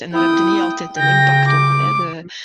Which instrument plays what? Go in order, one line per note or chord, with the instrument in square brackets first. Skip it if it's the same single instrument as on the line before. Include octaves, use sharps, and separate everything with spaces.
[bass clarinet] E4 [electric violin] G5 D#6
[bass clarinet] C#3 [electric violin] G5 A#6
[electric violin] D6